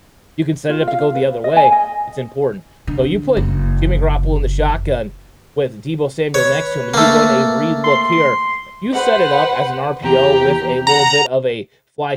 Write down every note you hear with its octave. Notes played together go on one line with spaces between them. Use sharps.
F4
F5
B4
D#5
G#5
D#5
D3
F#1
B4 C#5
A3 A#3
C6
B4 C5 F#5
E2 G4 A#5
F#5 A#5